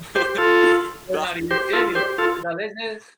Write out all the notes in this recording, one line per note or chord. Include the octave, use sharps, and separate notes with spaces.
G4 C5
F4 A4
G4 C5
F4 A4
G4 C5
F4 A4